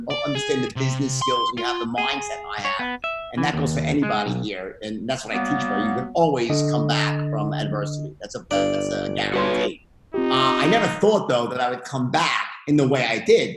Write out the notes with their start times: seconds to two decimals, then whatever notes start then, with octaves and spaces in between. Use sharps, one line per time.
0.10 D5
0.35 G#4
0.76 C3
1.22 C6
1.57 F4
1.98 G#4
2.65 C#5
2.79 B3
3.04 E5
3.38 E3
3.53 D#2
4.03 G#3
4.26 B1
5.32 F#3 G3 A#3 B3
6.50 D3 D#5
8.51 G1 D4 B4 D5
9.34 G3 F#4 B4 C#5 C6
10.14 C4 D#4 F4 G4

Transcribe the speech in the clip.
understand the business skills and you have the mindset I have, and that goes for anybody here, and that's what I teach for. You can always come back from adversity. That's a that's a guarantee. Uh, I never thought though that I would come back in the way I did